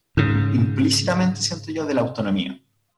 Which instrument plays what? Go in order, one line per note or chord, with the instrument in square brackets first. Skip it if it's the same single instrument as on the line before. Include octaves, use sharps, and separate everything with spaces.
[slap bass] G#2 C#3